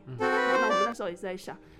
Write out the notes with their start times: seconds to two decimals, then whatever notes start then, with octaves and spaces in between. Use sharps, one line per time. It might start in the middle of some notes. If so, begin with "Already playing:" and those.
0.20 C4 F#4 A4
0.32 A4
0.36 B4
0.53 C5
0.70 D5